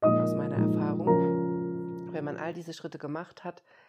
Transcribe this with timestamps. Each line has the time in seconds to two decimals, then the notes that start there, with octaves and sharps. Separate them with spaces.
0.02 A#2 F3 G#3 D#4 D#5 D#6
0.55 A#2 F3 G#3 D#4
1.07 C#3 F3 C#4 A#4 A#5